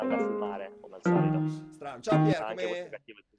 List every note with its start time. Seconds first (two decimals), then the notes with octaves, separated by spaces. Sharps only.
0.02 C4
0.10 A#3
0.19 G#3
1.06 F3
1.16 D#3
2.12 D#3